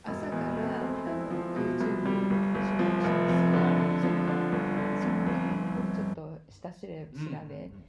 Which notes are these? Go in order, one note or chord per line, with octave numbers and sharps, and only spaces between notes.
E1
E2
A3
C4
E4
F3
B2
C2
G3
G1
G1
F3
F1
F2
D3
D3
F3
D3
G1
D3
F2
G1
G1
G1